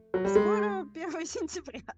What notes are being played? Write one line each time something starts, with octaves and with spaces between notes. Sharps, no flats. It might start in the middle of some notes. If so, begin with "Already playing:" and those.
F#3
G3
G#3